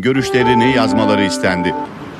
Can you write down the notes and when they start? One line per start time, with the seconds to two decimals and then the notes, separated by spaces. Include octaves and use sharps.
0.15 G4
0.40 A4
0.63 C4
0.88 D4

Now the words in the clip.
görüşlerini yazmaları istendi.